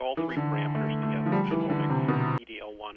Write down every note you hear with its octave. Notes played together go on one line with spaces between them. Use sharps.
E3
D3
A3
A3
F3
G3
E3
D3
C3
B2